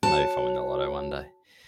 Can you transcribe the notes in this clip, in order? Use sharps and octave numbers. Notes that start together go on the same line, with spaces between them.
F#4 C#5 A5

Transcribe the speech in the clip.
Maybe if I win the lotto one day.